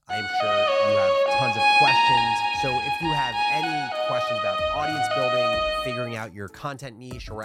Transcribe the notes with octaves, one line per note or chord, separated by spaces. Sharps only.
F#5
D#5
C#5
G#5
G#5
A#5
G#5
A#5
G#5
F#5
D#5
F#5
D#5